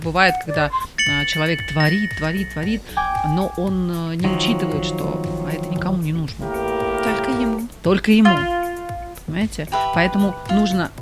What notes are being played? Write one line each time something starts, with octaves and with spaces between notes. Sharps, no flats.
F#5
D5
C6
A6 C#7 F#7
A#6
G5 G#5 D6
D#3 F3 F#3
A2 A#3 G4 A#4
F4
G4 B4 E5
F4